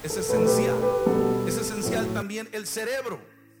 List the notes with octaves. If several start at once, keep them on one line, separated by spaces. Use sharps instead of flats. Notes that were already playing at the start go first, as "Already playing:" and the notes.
A4
B2 F#3 A3 B4
A4
G4 B4
B4
A4
G4 B4
B2 G3 B3 A4
A2 F#3 A3